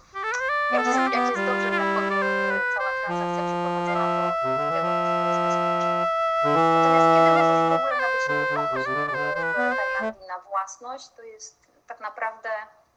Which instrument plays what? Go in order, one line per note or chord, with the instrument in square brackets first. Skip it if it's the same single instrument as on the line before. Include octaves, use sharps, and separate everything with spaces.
[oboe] G4
A4
B4
C5
D5
[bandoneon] B3
[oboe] A4
[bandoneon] B3
C4
[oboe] F4
G4
[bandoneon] B3
[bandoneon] G3 [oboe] F4
[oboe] F4
E4
D5
C5
B4
C5
[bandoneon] F3
[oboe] F5
E5
[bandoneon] C3
D3
E3
F3
D3
E3
[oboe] F5
E5
E5
D5
C5
[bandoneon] D3 [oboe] C5
[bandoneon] D3
[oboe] E5
[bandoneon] C3
[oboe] C5
[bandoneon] C3 [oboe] D5
[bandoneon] D3
[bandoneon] C3 [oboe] D5
[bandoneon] D3 [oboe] C5
[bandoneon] E3 [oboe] C5
[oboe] B4
[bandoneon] B3
[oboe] C5
[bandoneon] A3